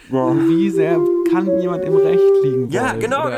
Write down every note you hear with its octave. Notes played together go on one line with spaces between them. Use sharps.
E4
G4
F4
E4
C#5
F#4
G4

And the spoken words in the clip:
Boah. Wie sehr kann jemand im Recht liegen Ja, genau, oder?